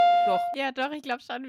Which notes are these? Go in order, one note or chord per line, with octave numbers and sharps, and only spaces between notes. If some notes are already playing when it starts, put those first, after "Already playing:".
Already playing: F5